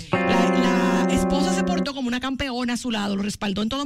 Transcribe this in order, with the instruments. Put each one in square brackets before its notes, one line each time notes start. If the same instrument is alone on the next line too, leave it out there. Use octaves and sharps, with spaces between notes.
[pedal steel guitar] F#3 G3 C4 F4